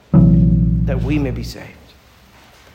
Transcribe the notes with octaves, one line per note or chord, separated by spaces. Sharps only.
A#1 C3 E3 F#3